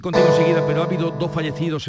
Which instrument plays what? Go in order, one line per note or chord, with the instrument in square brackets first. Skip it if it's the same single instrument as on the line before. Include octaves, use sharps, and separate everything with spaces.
[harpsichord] D3 E3 G3 G#3 B4 D5